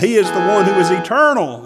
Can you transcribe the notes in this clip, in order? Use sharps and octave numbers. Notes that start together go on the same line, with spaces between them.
E3 B3 G#4 A4 G#5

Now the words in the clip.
He is the one who is eternal.